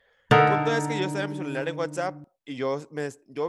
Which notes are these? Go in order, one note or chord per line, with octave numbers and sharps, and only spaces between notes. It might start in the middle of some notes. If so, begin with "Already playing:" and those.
D3 D#4 A4 A#4